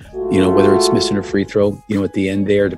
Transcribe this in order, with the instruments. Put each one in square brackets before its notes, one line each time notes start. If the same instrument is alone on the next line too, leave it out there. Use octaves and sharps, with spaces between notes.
[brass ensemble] G#3 A3 F4 F#4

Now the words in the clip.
You know, whether it's missing a free throw, you know, at the end there to